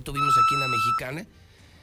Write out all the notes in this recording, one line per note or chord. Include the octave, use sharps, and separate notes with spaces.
E6